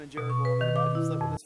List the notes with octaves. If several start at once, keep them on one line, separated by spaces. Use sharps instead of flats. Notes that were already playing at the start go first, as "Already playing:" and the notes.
B2
C#6
B4
D#3
D6
E4
F2